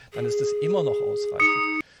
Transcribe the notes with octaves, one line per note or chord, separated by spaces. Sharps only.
G#4
D#4 D#6 C#7